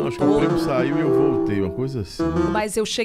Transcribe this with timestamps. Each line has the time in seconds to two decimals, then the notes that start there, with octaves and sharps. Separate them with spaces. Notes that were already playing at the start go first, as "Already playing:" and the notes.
Already playing: F4
0.20 D3
0.40 E3
0.49 F3
0.63 E3
0.77 F3
0.91 E3
1.05 G4
1.34 E4
2.19 E3
2.36 F3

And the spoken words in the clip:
Não, acho que o primo no... saiu e eu voltei, uma coisa assim. Mas eu che...